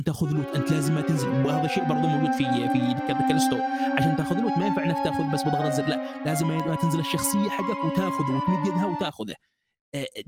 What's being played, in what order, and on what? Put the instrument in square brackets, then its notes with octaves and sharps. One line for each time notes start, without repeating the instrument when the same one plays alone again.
[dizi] F#4
[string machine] C#4 [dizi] G4
[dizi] E4
F4
F#4
[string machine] C4 [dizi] G4
[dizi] B4
C#5
G5
F#5
[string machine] B3 [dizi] G5
[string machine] C4
C#4
D4
[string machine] C4 [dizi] G5
[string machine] C#4
C#4
[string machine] C#4 [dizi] G5
[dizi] G#5
A5
A5
G#5
G#5
G5
F#5
[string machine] C4 [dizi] D#5
[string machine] C#4
[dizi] F5
B5
B5
B5
[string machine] C#4 [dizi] B5
[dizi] C6
B5
C#6
C6
B5
C6
[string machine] D4 [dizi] B5
[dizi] A#5
A5
A#5
A5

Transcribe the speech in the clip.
تاخذ لوت أنت لازم ما تنزل. وهذا شيء برضو موجود في في كالستو عشان تاخذ لوت ما ينفع إنك تاخذ بس بضغط الزر لا لازم ما تنزل الشخصية حقك وتاخذه وتمد يدها وتاخذه.